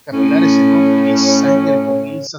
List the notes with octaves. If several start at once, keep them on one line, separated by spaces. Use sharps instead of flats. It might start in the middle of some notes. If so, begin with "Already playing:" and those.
A2 C#4